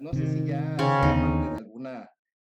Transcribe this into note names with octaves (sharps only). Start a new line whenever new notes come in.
C3 D#3
C#3 C4 C#4
D#2 D3 B3 D#4